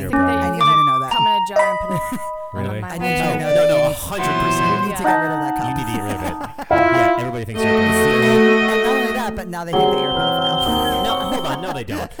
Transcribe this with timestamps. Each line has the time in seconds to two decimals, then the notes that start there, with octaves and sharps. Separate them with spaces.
0.13 C#4
0.61 D6
1.11 A#5
1.56 D#5 B5
3.01 B3
3.44 D5
4.19 A#2 E3 F#3 B3 E4 C5
5.04 D#4 F#5 A5
6.71 E4 F4 F5
7.57 A3 F#4 D#5
9.73 F#3 G3 C4 G#4 G7
10.14 E3 B4 F6
10.66 D#2 D#4
11.10 C#6